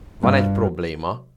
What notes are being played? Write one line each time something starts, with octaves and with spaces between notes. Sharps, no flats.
G2